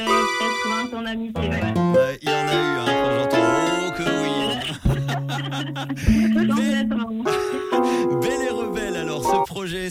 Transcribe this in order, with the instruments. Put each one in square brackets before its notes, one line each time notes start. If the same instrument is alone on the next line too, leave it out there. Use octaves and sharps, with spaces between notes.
[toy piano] F4 G4 D#6 [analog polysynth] B4 D6 [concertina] B5
[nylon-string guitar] E2
A2
F3
C5
[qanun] G4 A4 F5 A5
F4 F#5
C#4 G#4 C#5 D#5
E4 F4 A4
F5
G#3 C#4
[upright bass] C#3
A3
[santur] F#4 G#4 F#5 E6
B3 C4 F4
G4 C#5 A#5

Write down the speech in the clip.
euh, presque 20 ans d'amitié, ouais. Ouais, il y en a eu hein, quand j'entends oh que oui. Belle, Complètement. Belle et rebelle alors, ce projet